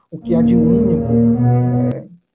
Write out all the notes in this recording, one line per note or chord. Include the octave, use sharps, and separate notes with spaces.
D#2 A#2 C#3 A#3
A#2 A#3
B2 B3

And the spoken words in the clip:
o que há de único é,